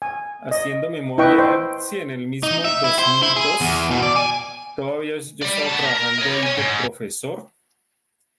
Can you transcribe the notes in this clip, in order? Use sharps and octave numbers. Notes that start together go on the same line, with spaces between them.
G#5
D#5
E4 B4 D#5 G5 C#6
C5 G5
D#4
E5
E4
C5
E4
G#4
E2
B2
D5
G#5
D5 B5
B3 A5
A#4
C#5 D#5
C#5 G#5
G#2